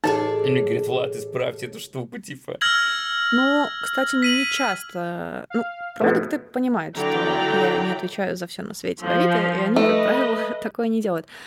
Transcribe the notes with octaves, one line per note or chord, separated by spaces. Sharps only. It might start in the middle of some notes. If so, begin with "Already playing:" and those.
A1 D#4 G#4 A4 D5 A5
E6 F6 G#6 A#6 F#7
B6 D#7 F#7
F5
F2 G#2 B2 A3
D3 F#3 E4 D5 G5 A#5
F3
A3 B4 D#5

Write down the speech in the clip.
И мне говорят, Влад, исправьте эту штуку, типа. Ну, кстати, не часто. Ну, продукты понимают, что я не отвечаю за все на свете в Авито, и они, как правило, такое не делают.